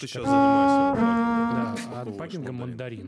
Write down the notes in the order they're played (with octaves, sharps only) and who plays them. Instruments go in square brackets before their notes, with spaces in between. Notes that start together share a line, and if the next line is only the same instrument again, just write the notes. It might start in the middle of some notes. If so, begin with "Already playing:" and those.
[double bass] C#4
A#3